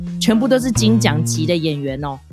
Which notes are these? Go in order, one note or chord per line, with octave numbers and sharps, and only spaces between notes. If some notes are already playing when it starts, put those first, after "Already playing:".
Already playing: F3
D#3
A#2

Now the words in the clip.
全部都是金奖级的演员哦。